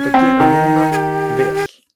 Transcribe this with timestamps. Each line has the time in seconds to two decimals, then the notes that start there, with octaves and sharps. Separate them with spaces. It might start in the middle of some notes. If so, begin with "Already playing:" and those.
Already playing: C#4
0.14 C4
0.40 D#3 D#4
0.92 G#4
0.96 G4